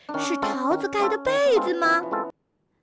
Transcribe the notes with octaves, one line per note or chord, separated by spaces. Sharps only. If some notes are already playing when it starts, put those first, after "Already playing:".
D4
D#3 C#4
G#3 C4 F4 A4
D#3
G#3 C4 F4 A4
D#3
B3
G#3 C4 F4 A4
B3
D#3 F3
E3
G#3 C4 F4 A4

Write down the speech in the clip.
是桃子盖的被子吗？